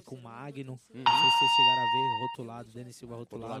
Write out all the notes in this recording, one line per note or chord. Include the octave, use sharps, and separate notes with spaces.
A#5